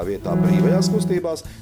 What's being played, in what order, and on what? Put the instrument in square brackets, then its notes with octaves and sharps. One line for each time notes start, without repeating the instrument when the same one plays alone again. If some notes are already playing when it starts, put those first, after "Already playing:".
[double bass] E3 F#3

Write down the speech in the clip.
vietā brīvajās kustībās